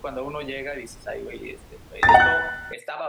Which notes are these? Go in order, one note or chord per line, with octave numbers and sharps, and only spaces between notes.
A6
A#5
F#5
F#6